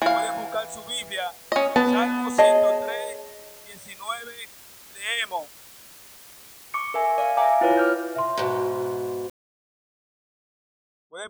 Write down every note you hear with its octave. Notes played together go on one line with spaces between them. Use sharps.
E3 F5
C#4 D#5
B3 A5
G#4 C#5 D#5 A5
C#6 D6 C#7
A#4 E5 G#5
D5 F5
E5 F5 G5 G#5 A#5 D6
E4 F4 B4 C#5
D6 F6 G6
E5 C6
G#2 B2